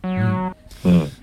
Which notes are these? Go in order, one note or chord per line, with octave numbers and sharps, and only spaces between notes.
F#3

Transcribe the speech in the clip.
Mm.